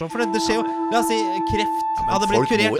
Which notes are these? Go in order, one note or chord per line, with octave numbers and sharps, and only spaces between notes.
E4 A5